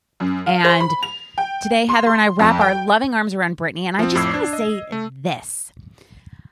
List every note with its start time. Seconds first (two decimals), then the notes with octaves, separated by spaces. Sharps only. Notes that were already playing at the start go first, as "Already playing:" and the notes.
0.20 F#2
0.46 F5
0.64 C5
0.80 B5
1.03 F7
1.38 G5
1.89 C6
2.06 C6
2.39 F2
2.61 G5
3.99 F3 C4
4.15 F2 A2 D6 E6 G#6 C7
4.34 D4
4.53 D#5
4.92 A3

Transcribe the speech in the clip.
And today, Heather and I wrap our loving arms around Britney, and I just want to say this.